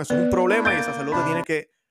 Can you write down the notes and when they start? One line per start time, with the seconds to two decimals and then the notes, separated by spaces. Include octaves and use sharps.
0.10 B3 B4 D5
0.49 D4 E4
0.65 A#3 G6 A6 D7
1.12 C3 D4 B5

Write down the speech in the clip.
Eso es un problema y el sacerdote tiene que